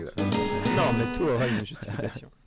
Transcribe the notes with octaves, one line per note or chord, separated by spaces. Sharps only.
G2 B3
G#4 A#5
B3